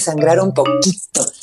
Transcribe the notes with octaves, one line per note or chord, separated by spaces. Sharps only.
C3 E5
D4 D#4 C#5